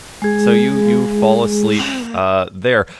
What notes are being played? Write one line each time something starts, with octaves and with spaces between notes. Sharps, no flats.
G#3 G#4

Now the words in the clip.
So you you fall asleep uh, there.